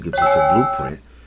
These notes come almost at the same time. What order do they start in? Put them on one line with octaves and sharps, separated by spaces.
C#5 G5 E6 G#5